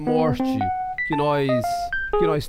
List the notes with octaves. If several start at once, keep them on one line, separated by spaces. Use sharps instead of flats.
B3
C4
F#5
B6
A5
D#5
F5
G6
G#4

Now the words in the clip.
morte que nós que nós